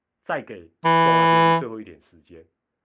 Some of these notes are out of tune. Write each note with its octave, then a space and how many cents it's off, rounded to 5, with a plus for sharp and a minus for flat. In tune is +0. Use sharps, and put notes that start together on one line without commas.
E3 +5